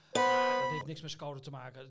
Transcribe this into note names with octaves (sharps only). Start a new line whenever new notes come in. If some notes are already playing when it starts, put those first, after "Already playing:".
B3 C5 B5